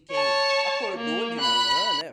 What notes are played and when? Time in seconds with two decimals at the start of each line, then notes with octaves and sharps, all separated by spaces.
0.10 C#5 A5
0.95 A#3
1.39 B5 F#6